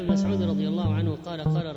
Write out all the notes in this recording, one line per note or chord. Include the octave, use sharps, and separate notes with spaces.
G3
G2
G#2
D#3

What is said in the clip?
بن مسعود رضي الله عنه قال قال